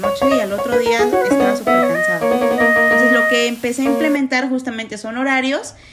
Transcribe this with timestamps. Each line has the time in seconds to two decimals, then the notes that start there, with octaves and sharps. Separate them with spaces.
0.04 C#5
0.22 C#5
0.31 D#5
0.58 C#5
0.72 B4
0.86 A#4
0.99 G#4
1.13 F#4 C#5
1.22 B4
1.31 C#4 C#5
1.40 B3
1.67 B3 E5
1.83 C#5
1.95 D#5
2.21 A#3 C#5
2.31 B3
2.40 A#3 C#5
2.51 B3
2.58 A#3 D#5
2.76 A#3
2.91 A#3
3.85 A#3 C#5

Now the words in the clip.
noche y al otro día estaba súper cansada entonces lo que empecé a implementar justamente son horarios